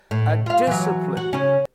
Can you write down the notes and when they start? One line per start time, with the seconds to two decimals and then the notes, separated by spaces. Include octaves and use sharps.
0.11 A2
0.46 F4 F5
0.67 E3 F#3
1.17 F#4
1.33 C#3 C#4